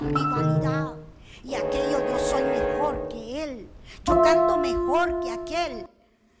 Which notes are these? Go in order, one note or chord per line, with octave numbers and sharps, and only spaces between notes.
D3
E6
D#3
D#3
D2 D#3 A#3 G#4 B4 C#5
F4 E5